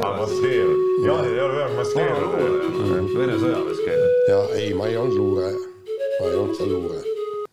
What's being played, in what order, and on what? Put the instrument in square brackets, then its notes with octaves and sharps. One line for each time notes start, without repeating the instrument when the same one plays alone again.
[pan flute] G#4
F#4
F#4
G#4
G#4
F#4
E4
F#4
F#4
F#4
E4
F#4
G#4
A4
B4
G#4
A4
B4
G#4
A4
F#4
F#4
A4
C#5
C#5
G#4
F#4
E4
F#4
A4
G#4
A4
G#4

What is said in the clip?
maskeerud, Jaanil ei ole vaja maskeeruda. Vene sõjaväes käinud. ja ei, ma ei olnud luuraja, ma ei olnud seal luuraja.